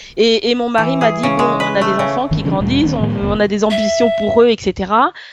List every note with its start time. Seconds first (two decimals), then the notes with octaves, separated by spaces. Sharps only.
0.78 E3
1.01 G#4
1.23 C#3
1.39 G#3
1.60 B4
1.81 A3
1.99 C#3
2.31 G1 D#3 C#4
2.44 C#3 E3 C#4 D4
2.60 D1 D2 A#2 G3
2.82 D1 D2 D#3 C4
3.00 A2 D#3 F3 A#3
3.22 E1 E2 C#3 B3
3.70 E5